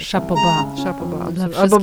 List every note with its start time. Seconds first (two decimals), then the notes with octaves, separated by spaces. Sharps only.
0.14 C2
0.35 G#3 A#5
0.57 C#3
0.78 C#4
1.00 F2